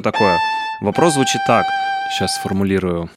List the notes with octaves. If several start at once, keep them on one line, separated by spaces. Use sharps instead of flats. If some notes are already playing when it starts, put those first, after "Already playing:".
A5
G5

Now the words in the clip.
такое. Вопрос звучит так. Сейчас сформулирую.